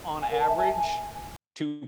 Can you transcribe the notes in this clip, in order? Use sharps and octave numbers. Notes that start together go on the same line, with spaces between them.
G#5
A#4
A5
E5
G#5